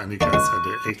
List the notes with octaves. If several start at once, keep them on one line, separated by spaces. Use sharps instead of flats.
A#3 D4 D5 C#6
C#2 G#3 C#6 F#6